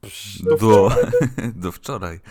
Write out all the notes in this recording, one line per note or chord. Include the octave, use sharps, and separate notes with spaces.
A#4
B4
B4
B4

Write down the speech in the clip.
do, Do. wczoraj. do wczoraj.